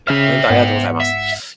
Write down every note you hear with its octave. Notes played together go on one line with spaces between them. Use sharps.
C#3 C5 E5 F6
G#2 B3 F#5 C#7
E5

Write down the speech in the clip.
コメントありがとうございます。